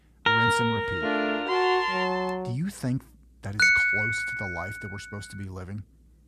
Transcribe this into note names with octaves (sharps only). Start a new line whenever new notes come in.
A#4
A3 D4 F4
F#4 A5 C6
F#3
F#6 C#7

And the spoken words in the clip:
rinse and repeat. Do you think that is close to the life that we're supposed to be living?